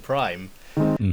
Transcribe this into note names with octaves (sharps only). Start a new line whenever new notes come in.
D#3 G#3 C4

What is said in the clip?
Prime. Mm